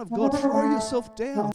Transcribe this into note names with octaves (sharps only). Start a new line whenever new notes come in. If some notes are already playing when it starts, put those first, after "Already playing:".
A#3
C#4
D4
C#4
A3
G#3